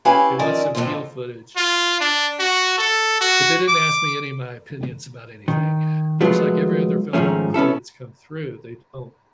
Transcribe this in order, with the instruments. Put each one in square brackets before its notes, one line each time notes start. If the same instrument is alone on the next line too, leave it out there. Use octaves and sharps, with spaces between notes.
[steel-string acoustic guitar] C#4 E4 G4 B4 F5 G#5
F3 C#4 D#4 A#4 D5 E5
F2 A2 C#3 E3 C4 F4
[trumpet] F4
D4
F#4
A4
F#4
D6
[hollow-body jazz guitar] D#3
F3 F#3 G#3 A3 B3 F4
G#2 D#3 F3 A3 C#4
B3 C#4 E4 A4